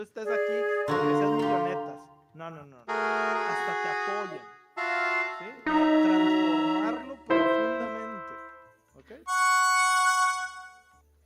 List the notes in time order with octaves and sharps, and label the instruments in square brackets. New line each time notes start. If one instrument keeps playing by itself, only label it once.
[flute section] G#4 D5
[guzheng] D3 F#4 A#4 [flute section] F5 A#5 C6
[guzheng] F4 G4
[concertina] A3 F#4 G#4 A#4
F#4 G#4
F4 F#4 E5 F5 A5
[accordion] F#3 E5 A#5 [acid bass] D#4
[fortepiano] E4 C5 E5
[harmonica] F#5 C#6